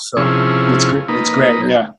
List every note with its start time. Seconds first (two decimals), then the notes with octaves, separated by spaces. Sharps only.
0.17 C3 F3 C#4 E4 G#4
1.08 A#3 D#4 B4